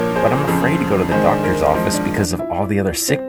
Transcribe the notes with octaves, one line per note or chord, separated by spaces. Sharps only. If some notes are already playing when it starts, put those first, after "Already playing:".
Already playing: A#2 F3 A#4 C#5
G#4 C5
F2 C#3 F3
G#2 D#3 G#4 C5
A#4
G#2 F3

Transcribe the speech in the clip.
but I'm afraid to go to the doctor's office because of all the other sick